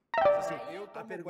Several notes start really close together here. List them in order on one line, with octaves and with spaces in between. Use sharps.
A#5 E5 G5 D5